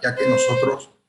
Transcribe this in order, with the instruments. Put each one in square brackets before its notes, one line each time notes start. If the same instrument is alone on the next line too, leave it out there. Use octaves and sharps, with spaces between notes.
[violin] C5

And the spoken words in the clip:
ya que nosotros